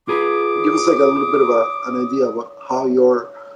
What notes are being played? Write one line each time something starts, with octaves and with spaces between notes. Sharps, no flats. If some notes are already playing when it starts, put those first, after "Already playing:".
F4 G#4 B4 D6 D#6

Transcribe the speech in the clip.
give us like a little bit of a, an idea about how your